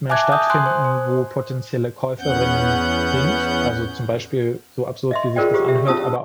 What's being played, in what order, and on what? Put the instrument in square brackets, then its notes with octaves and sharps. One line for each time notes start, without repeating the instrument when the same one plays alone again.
[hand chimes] E5 G#5 A5 D6 F#6 G#6
D#6 G6
G#5 C6 F#6
C5
C5
[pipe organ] E2 B3 C#4 F#5 G6
[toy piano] D#5 E5 C6
F4 G#4 A#4 C5 D5 G5
F4 G4 C5 D6
G4 E5
C#4 F4 A5 D#6 E6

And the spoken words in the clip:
mehr stattfinden, wo potenzielle Käuferinnen sind. Also zum Beispiel so absurd, wie sich das anhört, aber